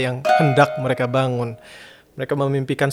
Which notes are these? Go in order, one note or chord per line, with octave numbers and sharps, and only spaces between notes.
D#5 F5 F#5